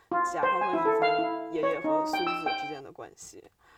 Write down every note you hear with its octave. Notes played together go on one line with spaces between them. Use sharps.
F4
C5
G#5
E4
A4
F5
E4
C#5
D#4
G5
E6
G5